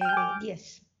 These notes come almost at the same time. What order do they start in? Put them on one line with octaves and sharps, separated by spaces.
G5 F6 G6 G#5 D6